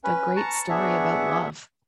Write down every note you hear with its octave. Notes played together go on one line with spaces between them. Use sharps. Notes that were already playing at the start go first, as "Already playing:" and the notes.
C#4 B4
A5 A#5 C#6
B3 D4 G#4 E5 C#6